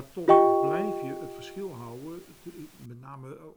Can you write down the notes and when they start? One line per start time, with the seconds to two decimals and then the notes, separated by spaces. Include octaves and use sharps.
0.28 F4 G4 D#5 G5 C#6